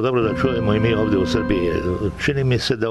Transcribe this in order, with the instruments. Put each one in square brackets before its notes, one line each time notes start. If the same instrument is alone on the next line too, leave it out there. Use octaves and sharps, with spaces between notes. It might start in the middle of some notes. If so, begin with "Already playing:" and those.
[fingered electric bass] B1 F2 C#3 [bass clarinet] B3 [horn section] C5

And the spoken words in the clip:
dobro da čujemo i mi ovde u Srbiji. Čini mi se da